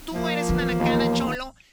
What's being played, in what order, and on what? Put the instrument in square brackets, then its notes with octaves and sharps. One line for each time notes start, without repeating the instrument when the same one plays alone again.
[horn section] F3 A#3
[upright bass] E3 B3
[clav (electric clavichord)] D#2